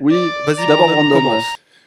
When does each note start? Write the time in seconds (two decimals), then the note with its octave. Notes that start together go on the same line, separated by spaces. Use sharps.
0.11 D5
0.58 A#5